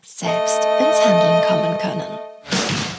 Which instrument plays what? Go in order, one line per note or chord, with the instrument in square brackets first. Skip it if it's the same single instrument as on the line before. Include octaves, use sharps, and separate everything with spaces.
[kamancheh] A3 D#5